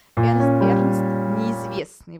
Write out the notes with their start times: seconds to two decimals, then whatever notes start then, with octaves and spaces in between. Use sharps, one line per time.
0.17 A#2
0.40 C#4
0.61 G3